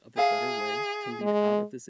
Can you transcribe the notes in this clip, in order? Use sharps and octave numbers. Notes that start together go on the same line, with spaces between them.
G#4 E5 F5 A5
G#3